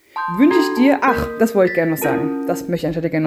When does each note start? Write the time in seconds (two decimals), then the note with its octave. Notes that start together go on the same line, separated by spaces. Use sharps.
0.16 A5 C6 D#6 G6
0.51 D4 F#4 A4 A#5 C6 G#6
0.77 G#4 A5
1.07 A#3 A#4 G6 B6
1.67 A6 B6
2.02 C#4 E4 F4 A#4 A5